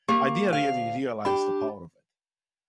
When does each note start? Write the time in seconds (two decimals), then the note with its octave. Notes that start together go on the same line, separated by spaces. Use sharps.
0.08 A#3 G4
0.48 D2 F5
1.25 D4 G4 B5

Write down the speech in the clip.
I didn't really realize the power of it.